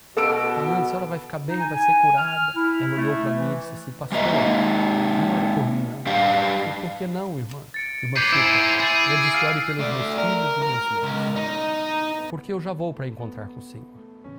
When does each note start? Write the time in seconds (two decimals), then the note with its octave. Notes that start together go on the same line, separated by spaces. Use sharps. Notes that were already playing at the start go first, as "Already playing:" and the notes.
0.17 B2 A4 E6 D7
1.48 D#4
1.60 G#5
1.75 G#5
2.17 F6
2.55 E4
2.97 A3
3.36 E3
4.12 G3 A#3 F#4 A#4 D#5 E5
4.33 G#3 A#3 D#4
6.06 G3 D4 G4 F5
7.74 A6 C#7 D7
8.16 B4 C#5 D6 G6 C7
8.32 E4 G#4 C5 D7
8.80 G#4 G6 A6
9.34 F5 E6 F6
9.79 A3 D5
10.18 A#4
10.62 A#4
11.03 C#2
11.36 D#4